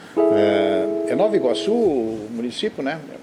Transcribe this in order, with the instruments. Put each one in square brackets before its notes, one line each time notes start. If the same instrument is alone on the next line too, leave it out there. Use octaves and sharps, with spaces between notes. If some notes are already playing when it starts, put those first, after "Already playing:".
[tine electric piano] E4 G#4 A4 E5